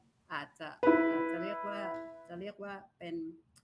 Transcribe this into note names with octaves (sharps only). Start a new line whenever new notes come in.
E4 B4